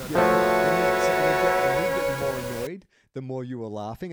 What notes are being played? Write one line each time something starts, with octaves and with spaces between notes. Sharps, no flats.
F3 A3 F#4 B4 C#5 E5 A5
C#4